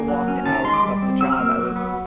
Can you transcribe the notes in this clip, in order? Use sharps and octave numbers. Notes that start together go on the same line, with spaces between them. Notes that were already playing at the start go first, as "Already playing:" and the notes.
Already playing: A#3 G#5
F#3
C#4
D#3 A5
A#5
G#3 C6
D6
G3
C4
F#3 E6
F6
A#3
E6
F#3
B3